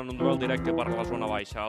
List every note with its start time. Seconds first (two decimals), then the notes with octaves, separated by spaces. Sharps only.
0.19 C3 E3
0.42 E2
0.64 E2 E3
0.87 F3
1.10 C3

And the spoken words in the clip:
en un duel directe per la zona baixa.